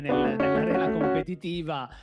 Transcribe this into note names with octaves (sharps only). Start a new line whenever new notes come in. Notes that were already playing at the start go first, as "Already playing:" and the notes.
B3 D4 F#4
A3
C#4 F#4
A3
C#4 F#4
A3
C#4 F#4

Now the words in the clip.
nel, nell'arena competitiva